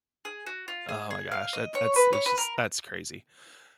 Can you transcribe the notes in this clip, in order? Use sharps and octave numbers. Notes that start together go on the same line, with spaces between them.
G#4
F#4
F4
G#4
G#4
F5
D#5
C#5
B4
C#5
B4
A#4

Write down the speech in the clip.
Oh my gosh, that that's it's just that's crazy.